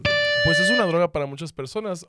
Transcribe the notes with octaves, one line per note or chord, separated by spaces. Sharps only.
D5